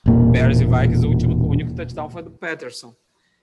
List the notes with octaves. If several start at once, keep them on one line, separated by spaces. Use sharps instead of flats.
E1 A#2 A#3